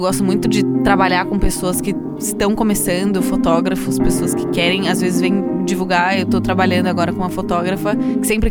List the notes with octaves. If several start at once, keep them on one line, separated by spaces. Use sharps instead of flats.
C3
F3
C3
C3
C4
F3
D#4
D#4
D#4
D#3
F2
D#4
D3
G#3
G#3
D#4
D3
D3
G3
C4
C4
C4
G3
C3
F2
D3
F2
D3
G3
A#3
F3
C4
C4
D#4
F3
F3
G3
G#2
G#2
G3
G#2
G#2
D#3
G#3
D#4
G#3
D#3
D#3
C4
G#3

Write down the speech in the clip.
gosto muito de trabalhar com pessoas que estão começando, fotógrafos, pessoas que querem, às vezes vêm divulgar. Eu tô trabalhando agora com uma fotógrafa que sempre